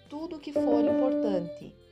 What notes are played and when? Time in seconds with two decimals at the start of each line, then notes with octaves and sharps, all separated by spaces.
0.56 D4
0.72 D4
0.87 D4